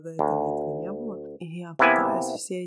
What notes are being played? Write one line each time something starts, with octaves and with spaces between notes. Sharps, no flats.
D2
C3 A#3 B3 E4 B4 G#5